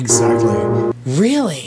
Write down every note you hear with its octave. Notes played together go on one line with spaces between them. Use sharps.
A#2
A#2
G#3
A#2